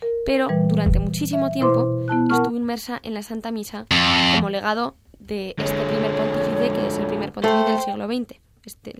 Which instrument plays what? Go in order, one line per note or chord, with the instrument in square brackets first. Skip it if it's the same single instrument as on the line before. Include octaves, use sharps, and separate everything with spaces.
[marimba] A#4
A#2 E3 G3 B4
E5
B2 E4 C5 C6 D6
B3 E4 A5 F#6
A#4 F#5 A5 C#6 F6
[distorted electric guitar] F2
[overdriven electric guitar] D3 G#3 [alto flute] C#5
[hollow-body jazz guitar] A3 [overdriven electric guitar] C5 [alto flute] G5